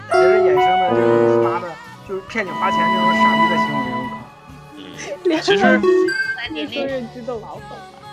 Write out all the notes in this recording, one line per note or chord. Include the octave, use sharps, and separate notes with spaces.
F#4 E5 F5
F#5 B5
A#2 B3
A3 B5
G#3
F#4
G6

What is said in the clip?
节日衍生的这种妈的，就是骗你花钱这种傻逼的行为，我靠！嗯，其实年生日激动老粉了。